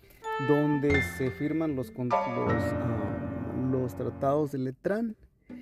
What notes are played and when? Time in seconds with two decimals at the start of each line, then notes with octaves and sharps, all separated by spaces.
0.24 A4 A5
0.90 F2 A6 C7
2.11 C#5 D#5 F5 A5 B5 D6
2.46 F#1 E2 A#2 D4 E6 A#6